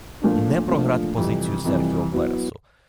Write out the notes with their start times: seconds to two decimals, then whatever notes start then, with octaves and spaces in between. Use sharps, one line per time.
0.22 A#2 F3 A3 D4
0.70 A#2 F3 A3 D4
1.17 F2 C3 E3 G3
1.65 F2 C3 E3 G3
2.12 F#3 B3 E4